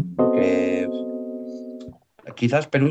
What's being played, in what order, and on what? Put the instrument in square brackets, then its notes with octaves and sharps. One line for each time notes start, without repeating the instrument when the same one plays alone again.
[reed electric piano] B3 C4 F#4 A4 C5 D#5